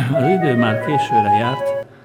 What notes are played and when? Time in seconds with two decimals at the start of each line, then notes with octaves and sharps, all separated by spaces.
0.12 E5
0.21 F#5
0.39 D#5
0.56 D#5
0.67 C#5
0.79 B4
0.90 G#5
1.08 G#5
1.25 G#5
1.41 B5
1.59 C#5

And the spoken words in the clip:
az idő már későre járt,